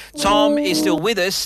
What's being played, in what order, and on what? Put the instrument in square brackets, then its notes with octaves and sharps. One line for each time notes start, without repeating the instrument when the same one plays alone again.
[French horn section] D#3 G3 A#3 D4
A2 F#3 B3 D#4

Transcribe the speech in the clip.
Tom is still with us.